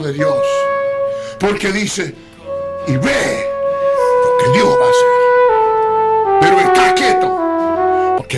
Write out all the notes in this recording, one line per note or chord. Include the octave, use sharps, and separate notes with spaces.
C#5
C#5
B4
A4
G4
F#4
F#4
E4
F#4